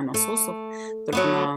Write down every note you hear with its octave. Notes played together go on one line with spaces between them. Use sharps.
A3
F#3 A3 B3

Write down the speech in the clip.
насосов только на,